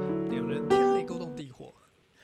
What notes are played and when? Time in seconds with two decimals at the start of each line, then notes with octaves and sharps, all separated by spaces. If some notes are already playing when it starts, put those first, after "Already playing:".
Already playing: D3 F#3
0.09 E4
0.30 A#3
0.49 D3
0.70 B3 G4
0.91 B3
1.11 B3